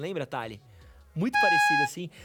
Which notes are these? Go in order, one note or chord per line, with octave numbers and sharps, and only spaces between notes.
G#5